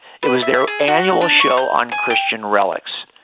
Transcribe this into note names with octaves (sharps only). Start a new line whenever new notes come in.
B4
E5
G#4
F#4
D4
C#6
G6
G#5
G5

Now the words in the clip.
It was their annual show on Christian relics.